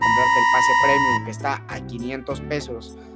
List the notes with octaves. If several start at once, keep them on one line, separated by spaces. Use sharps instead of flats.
A#5 B5